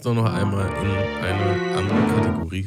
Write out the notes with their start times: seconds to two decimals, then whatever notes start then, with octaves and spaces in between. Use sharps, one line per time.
0.20 B2 F3
0.57 D2 A#4 D5
1.26 F3 F#4 B6
1.85 F#2 A2 D3 A3 B3 A#4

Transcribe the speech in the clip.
doch noch einmal in eine andere Kategorie